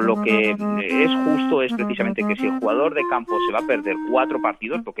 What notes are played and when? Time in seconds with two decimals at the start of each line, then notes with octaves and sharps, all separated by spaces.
0.01 G3
0.14 G#3
0.28 G#3
0.44 G#3
0.59 G#3
0.89 C4
1.69 A#3
1.78 G#3
1.97 G3
2.19 G#3
2.38 C4
2.61 C4
2.68 D4
2.97 F4
3.27 F4
3.58 D#4
3.70 D4
3.83 D#4
4.73 A#3